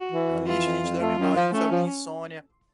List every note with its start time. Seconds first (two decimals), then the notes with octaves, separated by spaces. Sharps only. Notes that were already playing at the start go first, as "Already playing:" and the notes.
Already playing: F#4
0.11 E3
0.30 F2
0.46 E3 F4
0.64 F2
0.82 F2
1.00 A3 F4
1.17 F#2
1.34 F3
1.52 A3 C#4
1.70 F3